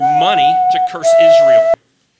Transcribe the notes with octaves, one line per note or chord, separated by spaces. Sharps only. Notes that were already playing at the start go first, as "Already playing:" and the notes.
Already playing: F#5
E5